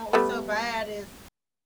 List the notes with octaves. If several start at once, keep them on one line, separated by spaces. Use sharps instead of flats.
G3 A3 B3